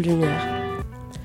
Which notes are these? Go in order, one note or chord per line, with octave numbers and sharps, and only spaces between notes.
A#2 B3 G4 D5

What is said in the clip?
Lumière.